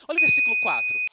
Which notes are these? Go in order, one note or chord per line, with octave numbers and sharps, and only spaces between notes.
D#7